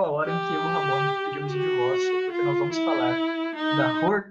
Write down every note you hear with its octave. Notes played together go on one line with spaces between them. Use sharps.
G4
F#4
F4
E4
D#4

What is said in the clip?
a hora em que eu e o Rabone pedimos o divórcio, porque nós vamos falar da Hor